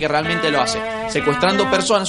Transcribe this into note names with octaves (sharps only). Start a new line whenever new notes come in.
A3
B3
C4